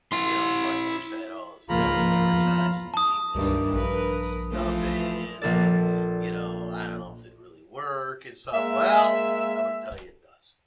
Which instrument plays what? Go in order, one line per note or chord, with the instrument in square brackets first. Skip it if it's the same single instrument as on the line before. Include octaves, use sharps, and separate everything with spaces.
[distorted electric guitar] E4 C6
[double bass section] C#2 G#2 A#3 [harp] F3 [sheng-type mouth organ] F4 A#5 B5
[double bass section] E2
[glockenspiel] A5 D#6
[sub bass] C#2 [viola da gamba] G2 D#3 E3
[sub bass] A#1 [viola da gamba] A#4 B4
[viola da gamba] E3 F3 A3
[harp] A#1 A#3 A4 D5
[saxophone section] G#3 A#3 E5